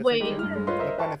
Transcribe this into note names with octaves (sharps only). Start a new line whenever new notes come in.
G3 G#3 D#4 G4
G2 F6
G2 G#3
F4 B4 C#5 D#5 C6
A#4 C5 D#5 E5
B4 G5 A5 C#6